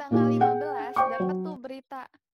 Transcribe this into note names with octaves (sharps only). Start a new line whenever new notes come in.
A#2 A#3 D#4 G4
G#4 F#5 G5
C5 G5 C#6
F#3